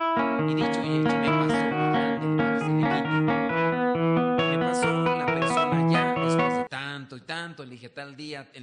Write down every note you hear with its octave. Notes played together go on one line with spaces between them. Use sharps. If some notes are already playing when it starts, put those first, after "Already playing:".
Already playing: E4
A#3 C#4
D#3
A#3 C#4
D#3
A#3 C#4
D#3 E4
A#3 C#4
D#3 F#4
A#3 C#4
D#3
A#3 C#4
D#3 G#4
A#3 C#4
F#4
D#3 A#4
A#3 C#4
E3 B4
B3
E3
B3
E3 C#5
B3
E3 A#4
B3 B4
E3 A#4
C#5
B3
E5
E3
B3 D#5
E3 C#5
B3 C#5